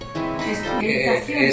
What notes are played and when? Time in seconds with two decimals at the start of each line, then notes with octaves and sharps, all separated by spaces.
0.01 C#5
0.15 E3 G#3 C4 E4
0.39 D#4 B5
0.63 G3 F4 A4 C5